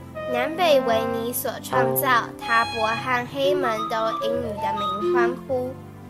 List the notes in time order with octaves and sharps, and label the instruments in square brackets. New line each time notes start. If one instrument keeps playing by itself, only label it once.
[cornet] D#5
C4
[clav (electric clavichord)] C3
[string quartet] G#5
[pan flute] F#4
E6
D#6
D6
C#5
D#5
A5
D#6
F4